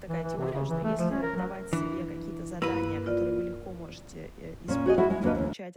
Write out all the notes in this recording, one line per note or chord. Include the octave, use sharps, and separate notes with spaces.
E3
E3
C3
C#3
E3
A3
F3
C#4
A#4
F#3
E3 D4
G2 A#3 E4 B4
F4 D5
A#2 C#4
F#4 G#4 C#5 D#5
E4 F#4 E5 F#5
G#3
C#3 A#3 D4 B4 D#5
D#2